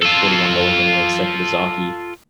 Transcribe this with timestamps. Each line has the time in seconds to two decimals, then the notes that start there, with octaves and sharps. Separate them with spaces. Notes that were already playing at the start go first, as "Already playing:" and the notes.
0.03 F4 A4